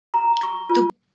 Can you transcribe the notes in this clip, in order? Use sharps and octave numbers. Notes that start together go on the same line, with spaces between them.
A#5
C#6
F4